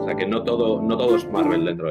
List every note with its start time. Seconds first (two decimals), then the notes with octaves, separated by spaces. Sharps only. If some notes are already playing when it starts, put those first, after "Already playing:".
Already playing: A1 A2 G3 D4 G4
0.26 F2 D3 A3
1.08 G1 F2 D3 F4
1.36 E4
1.43 D4
1.51 E4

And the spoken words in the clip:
sea que no todo, no todo es Marvel dentro